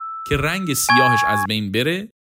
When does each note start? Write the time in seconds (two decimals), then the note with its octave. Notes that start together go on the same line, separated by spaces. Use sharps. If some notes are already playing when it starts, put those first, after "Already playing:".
Already playing: E6
0.89 G#5 C#6 G#6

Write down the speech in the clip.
که رنگ سیاهش از بین بره